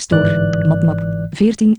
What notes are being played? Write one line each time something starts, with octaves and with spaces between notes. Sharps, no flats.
G1 G#2 E3 D5 F#6